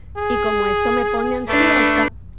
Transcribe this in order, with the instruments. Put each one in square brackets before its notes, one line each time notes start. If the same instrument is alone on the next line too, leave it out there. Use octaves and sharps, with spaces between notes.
[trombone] G#4
[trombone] A3 [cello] D4 B4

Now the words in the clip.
Y como eso me pone ansiosa,